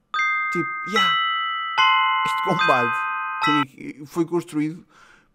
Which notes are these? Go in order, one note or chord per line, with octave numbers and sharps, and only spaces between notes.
D#6 G6 C7
E6 B6 F#7
A5 C6 F#6 C7 F#7
D#6 G6 D#7
A5 E6 B6 F#7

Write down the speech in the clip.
Tipo, já. Yeah, este combate tem, foi construído.